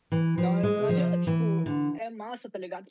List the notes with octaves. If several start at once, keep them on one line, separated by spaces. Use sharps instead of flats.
E3
F3
G#3
F3
E3
D3